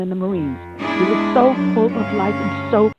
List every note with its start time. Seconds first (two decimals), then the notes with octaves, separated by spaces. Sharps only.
0.29 F2
0.79 E2 G#3 D4 E4 G#4
1.49 F#2 D4
1.92 D2 G2 C#4 F5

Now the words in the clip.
in the Marines. He was so full of life and so